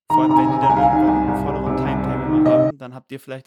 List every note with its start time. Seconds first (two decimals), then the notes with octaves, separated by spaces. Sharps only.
0.10 D#3 A#5
0.29 C3 A#5
0.36 G#5
0.49 C3
0.63 A#5
0.69 C2 G#5
0.76 F5
0.83 G#5
0.88 D#3
1.07 C2
1.28 C2
1.48 C2
1.67 C3
1.86 C2
2.06 C3
2.25 D#3
2.46 C3 D#5